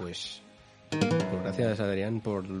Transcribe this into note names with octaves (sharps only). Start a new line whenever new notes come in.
D#3
A#3
E3
F#2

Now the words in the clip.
Pues, pues gracias Adrián por